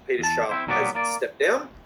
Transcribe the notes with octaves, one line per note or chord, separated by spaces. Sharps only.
E2 A5
C4 E4 C5
B1 A#2 F#3 G3 B3 D5
A#3 D5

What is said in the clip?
Peter Sharp has stepped down.